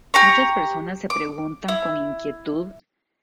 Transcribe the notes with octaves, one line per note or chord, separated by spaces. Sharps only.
G4 A#5 C#6
D6
E4